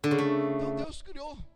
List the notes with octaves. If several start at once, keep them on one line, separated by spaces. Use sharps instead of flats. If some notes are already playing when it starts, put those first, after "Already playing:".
D3
C#3
A3